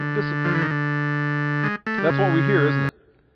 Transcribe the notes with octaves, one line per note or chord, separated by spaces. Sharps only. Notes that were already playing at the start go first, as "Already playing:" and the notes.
Already playing: D3
F3
E3
D#3
D3
G#3
A3
G3
C#3